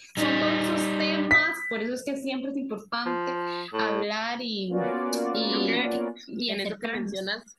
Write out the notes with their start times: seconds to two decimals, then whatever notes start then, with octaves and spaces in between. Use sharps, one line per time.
0.17 G3 D#4
1.31 B6
3.06 F3
3.73 A2
4.70 A#3 B3 C#4 F4 F#4 D5